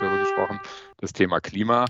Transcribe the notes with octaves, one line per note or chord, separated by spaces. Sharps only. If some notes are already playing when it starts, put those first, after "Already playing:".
Already playing: G4